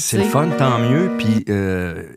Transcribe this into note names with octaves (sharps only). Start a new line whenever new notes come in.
A#3 F#4 A#4
A#4 D5
B4 D#5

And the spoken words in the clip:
C'est le fun, tant mieux. Puis, euh,